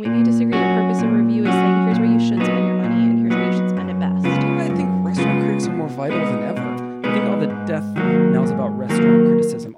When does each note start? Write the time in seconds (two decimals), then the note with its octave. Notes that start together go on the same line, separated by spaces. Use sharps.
0.05 A#2
0.52 F#3 C#4 F#4
0.99 A#2
1.45 F#3 C#4 F#4
1.91 A#2
2.37 F#3 B3 D#4
2.84 A#2
3.30 F#3 B3 D#4
3.77 F#2
4.24 C#3 G#3 B3 F4
4.70 F#2
5.17 C#3 G#3 B3 F4
5.63 B2
6.09 G#3 B3 D#4
6.57 B2
7.04 G#3 B3 D#4
7.50 G#2
7.96 D#3 F#3 A#3
8.43 G#2
8.89 D#3 F#3 A#3